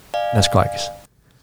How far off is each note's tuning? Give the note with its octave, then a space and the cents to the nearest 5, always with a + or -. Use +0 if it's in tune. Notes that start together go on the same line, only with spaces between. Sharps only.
D5 +30 F5 +0 G#5 +0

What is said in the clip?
näissä kaikissa?